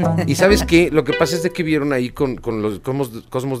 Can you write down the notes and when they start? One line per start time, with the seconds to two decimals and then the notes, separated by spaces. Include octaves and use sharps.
0.03 G#2 E3
0.48 C2 B3
1.10 G4 B4